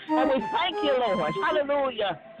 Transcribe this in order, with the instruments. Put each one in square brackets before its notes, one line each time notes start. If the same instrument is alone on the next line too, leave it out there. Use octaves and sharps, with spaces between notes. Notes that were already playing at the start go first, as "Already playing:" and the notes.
[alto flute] D#4 [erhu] A#5
[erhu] A5
[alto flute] G#4 [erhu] G#5
[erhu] C6
[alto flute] G4
F#4